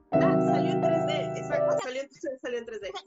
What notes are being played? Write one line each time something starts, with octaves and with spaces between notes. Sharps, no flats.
C3 D#3 F#3 E5 F#5
F5 G5
E5 F#5
D5 E5